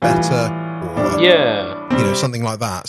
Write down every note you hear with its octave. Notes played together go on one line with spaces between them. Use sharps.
A2 E3 G3 F4
A2 G3 D4
C3 G3 C4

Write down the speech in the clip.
better, or Yeah. you know, something like that.